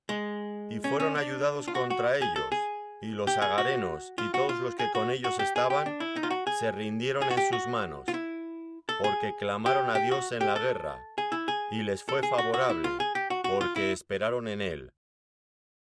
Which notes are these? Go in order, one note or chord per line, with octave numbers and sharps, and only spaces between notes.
G#3
C#4
C#4
D4
F4
F#4
F#4
G#4
A4
G#4
G4
G#4
F#4
F4
F#4
F4
G#4
F#4
F#4
G4
G#4
G4
D4
E4
D#4
F4
F#4
G#4
G#4
F#4
G4
F#4
F4
E4
A4
G#4
G4
G4
F#4
G4
A4
G#4
E4
G#4
A4
G#4
F#4
F#4
E4
F4
G#4
G4
F#4
F#4
F4
E4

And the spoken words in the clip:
y fueron ayudados contra ellos, y los agarenos y todos los que con ellos estaban se rindieron en sus manos, porque clamaron a Dios en la guerra, y les fue favorable, porque esperaron en él.